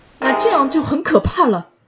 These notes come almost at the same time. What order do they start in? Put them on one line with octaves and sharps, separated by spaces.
D#3 C3 G#3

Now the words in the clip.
那这样就很可怕了。